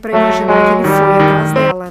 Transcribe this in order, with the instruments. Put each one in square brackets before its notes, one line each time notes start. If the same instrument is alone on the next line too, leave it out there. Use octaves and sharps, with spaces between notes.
[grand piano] F#3 [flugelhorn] A3
[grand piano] F#3 [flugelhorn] G#3
[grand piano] D#3 [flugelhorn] G3
[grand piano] D#3
C4